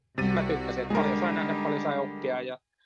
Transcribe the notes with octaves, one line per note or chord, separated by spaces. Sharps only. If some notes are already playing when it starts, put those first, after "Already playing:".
C2 C3 F#4 A6 D#7
D3 G3 G#3 D#4 G#4 A#4